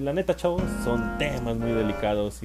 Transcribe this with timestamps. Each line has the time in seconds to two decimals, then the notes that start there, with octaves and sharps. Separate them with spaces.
0.58 F1 A#2 G#3 A#3
1.60 C#3 G3 D4